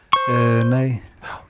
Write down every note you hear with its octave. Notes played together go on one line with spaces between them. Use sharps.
C5 C#6